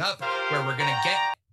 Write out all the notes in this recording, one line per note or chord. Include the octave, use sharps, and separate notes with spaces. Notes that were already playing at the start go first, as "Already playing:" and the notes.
F4 G4 A#4 C5 F5
F#4 D5 G5 A#5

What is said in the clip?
up, where we're gonna get